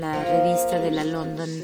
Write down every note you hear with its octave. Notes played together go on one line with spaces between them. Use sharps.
F3 A#3